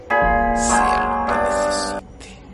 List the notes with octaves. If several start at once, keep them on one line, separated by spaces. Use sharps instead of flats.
A#2 G#4 B5
F#3 G#3 A#3 C5
G2 B3 D4